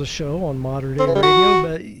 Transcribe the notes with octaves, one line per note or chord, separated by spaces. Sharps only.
C4
E3
G3
F#4